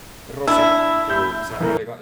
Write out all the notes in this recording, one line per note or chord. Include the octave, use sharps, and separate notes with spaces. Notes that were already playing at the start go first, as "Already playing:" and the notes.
D4 E4
B5 E6 G6
E3 A#4